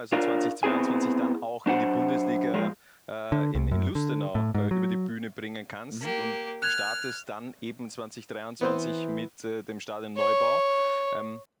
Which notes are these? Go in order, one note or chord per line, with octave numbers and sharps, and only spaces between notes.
D4 F4 A#4 C#5 D5 F5
B3 C4 E4 G#4 G#5
F#3 D4 C5 F#5
G#2 F3 G#3
D3
C2
F#2
D3
A2
G#2
F#3
A#3 G4
F6 F#6 G#6 F7
E3 B3 C4 C5
C#5